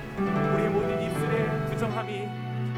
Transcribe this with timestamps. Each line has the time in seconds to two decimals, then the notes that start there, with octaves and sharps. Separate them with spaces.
0.17 G3
0.27 E3
0.36 D3
0.44 E3
0.83 E3
1.15 D3
1.26 E3
1.36 D3